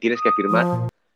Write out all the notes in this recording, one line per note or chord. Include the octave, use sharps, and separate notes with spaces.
D#6
F3
A#2